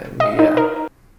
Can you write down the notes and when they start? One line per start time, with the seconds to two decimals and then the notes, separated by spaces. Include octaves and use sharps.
0.20 D#5
0.39 D#4
0.57 A#4